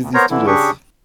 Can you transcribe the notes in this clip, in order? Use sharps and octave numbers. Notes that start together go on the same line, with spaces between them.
D2
B3 A#4 C5 C#5 A#5
D3 E3 E4
C#3 D4 G4 G#4 C#6